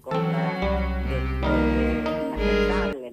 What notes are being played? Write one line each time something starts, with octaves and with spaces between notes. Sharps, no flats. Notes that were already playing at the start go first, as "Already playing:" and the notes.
E3 F#3 C4 C#4 F#4 A4
C2 G3
C3 G4
D#3 F3 G3 A#3 D#4 A#4
D#4
G#1 G3 G#3 D4 G#4 A#4